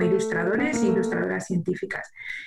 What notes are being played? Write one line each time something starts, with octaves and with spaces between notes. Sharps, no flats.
A3
B3
A#3
A3